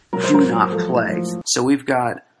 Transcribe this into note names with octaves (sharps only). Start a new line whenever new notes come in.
F#3 A#4
C5
F#3 A#4
F#3
F3 A4
A2
F3